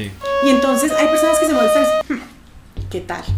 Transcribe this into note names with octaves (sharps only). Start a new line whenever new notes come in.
C#5
D#5
D#5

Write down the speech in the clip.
Y entonces hay personas que se molestan y dicen, hmm, ¿qué tal?